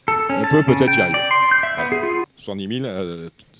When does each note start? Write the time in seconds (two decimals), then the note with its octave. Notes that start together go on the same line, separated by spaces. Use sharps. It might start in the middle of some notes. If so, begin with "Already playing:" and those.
0.08 A4
0.29 C#4
0.44 A5
0.68 C#3
0.88 G5
1.14 D5
1.31 C6
1.51 G6
1.63 E5
1.78 B3
1.92 G#4
2.03 F4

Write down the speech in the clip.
on peut peut-être y arriver. Voilà. 70 000, euh, t-